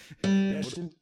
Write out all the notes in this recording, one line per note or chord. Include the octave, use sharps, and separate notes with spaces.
G3